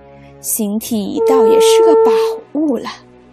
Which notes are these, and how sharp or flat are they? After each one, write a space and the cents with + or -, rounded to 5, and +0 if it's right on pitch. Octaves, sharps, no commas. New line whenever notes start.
A4 +30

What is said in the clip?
：“形体倒也是个宝物了，